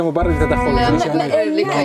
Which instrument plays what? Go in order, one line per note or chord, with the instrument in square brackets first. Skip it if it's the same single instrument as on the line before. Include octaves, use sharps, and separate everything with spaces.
[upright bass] E2 [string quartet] B3
[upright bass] F#2
A#2
B2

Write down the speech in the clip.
مبرر لتدخل لا لا